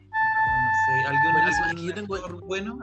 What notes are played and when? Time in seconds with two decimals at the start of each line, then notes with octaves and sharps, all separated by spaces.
0.14 A5
0.34 A5
1.13 A5
1.46 A5
1.53 G#5